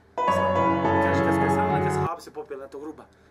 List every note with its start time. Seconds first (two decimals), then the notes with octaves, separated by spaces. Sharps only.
0.18 B4
0.28 F#2 C#5
0.55 C#3 E3 B4
0.85 F#2 A4
1.13 C#3 E3 G#4
1.41 F#2 G#4
1.70 D3 F#4